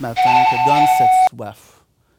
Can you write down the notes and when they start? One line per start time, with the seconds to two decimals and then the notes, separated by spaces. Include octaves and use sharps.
0.17 F#5
0.26 A5
0.35 F#5
0.46 A5
0.68 A5
0.75 F#5